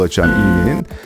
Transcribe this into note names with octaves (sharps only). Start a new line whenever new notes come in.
D1 F3 A3 B3 F#6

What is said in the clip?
açan iğnenin